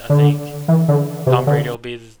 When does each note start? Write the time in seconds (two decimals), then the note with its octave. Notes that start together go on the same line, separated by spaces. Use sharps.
0.10 D3
0.68 E3
0.88 D3
1.27 C3
1.47 D3